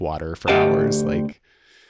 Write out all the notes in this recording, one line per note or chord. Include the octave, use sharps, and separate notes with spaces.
D2 G4 D#5 F5 F#5 A5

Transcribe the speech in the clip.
water for hours? Like,